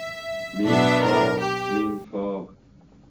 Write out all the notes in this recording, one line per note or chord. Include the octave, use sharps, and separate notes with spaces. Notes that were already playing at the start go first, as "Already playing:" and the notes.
Already playing: E5
B2 F#3 B3 D4 E5
A#4
G4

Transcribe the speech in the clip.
Min far, min far,